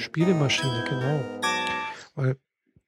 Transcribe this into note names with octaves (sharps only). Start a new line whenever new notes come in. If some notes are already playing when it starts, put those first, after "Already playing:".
B1 A2 D#4
G#2 B3 E4 G6 G#6
A#4
F#3 A5 D6 G#6 A#6